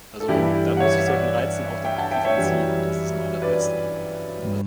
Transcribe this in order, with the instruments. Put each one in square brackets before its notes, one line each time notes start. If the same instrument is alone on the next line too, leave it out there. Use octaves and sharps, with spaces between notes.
[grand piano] A4
G2 E3 G3 E4 G4
F#5
C#5 E5
E5
D5 F#5
E5 G5
F#5 A5
E5 G5
C#5 E5
F#2 E3 G3
B4 D5